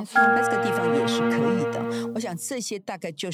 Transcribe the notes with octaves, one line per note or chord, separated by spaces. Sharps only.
A#2 A#3 A#4 G5 F6 G#6